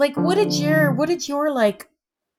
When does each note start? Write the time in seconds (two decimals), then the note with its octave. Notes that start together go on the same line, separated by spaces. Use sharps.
0.17 D3 F3